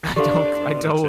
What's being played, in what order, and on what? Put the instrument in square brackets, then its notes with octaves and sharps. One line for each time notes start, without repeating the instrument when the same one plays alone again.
[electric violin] D4 [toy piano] G4 A4 F5 [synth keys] D5 C6